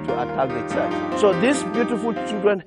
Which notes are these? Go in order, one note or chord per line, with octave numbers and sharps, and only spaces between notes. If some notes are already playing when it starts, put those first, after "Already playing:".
Already playing: D#2 D#3 G3
F4 A#4
F4 A#4
F4
D#4 G4
G2 F3 D#4 G4
F4
D#4 G4
G4
C4 F4
D#4 G4
G2 F3 D#4 G4
D#4 G4
C4 F4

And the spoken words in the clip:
to attack the church. So these beautiful children